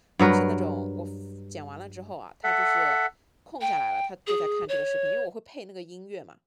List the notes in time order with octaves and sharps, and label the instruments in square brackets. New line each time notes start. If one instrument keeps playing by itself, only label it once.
[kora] G2 F#3 A#4 B4
[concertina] A4 E5 F#5
[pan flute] G5
G#4
C#5